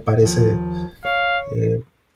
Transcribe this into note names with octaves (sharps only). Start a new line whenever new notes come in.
D#2 F3
C#5 F5